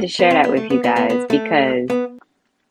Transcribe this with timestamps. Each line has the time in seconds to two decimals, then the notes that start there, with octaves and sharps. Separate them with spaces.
0.20 B3
0.30 C4
0.44 B3
0.57 A3
0.70 B3
0.84 B3
0.96 B3
1.10 B3
1.30 A3
1.90 B3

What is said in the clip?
to share that with you guys because